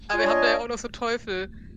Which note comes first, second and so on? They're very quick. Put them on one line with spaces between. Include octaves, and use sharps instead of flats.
G#5 F4 C#5 D4 D#5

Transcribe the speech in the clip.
Aber wir haben da ja auch noch so Teufel.